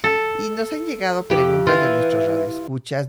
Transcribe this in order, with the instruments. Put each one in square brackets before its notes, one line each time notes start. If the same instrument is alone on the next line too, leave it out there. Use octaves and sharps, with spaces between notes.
[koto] A4
[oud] F2 G4
[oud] E3 [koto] F4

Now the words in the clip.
Y nos han llegado preguntas de nuestros radioescuchas.